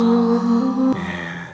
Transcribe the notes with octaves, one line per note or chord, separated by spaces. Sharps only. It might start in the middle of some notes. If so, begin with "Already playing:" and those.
Already playing: A#3
A#3
C4
C4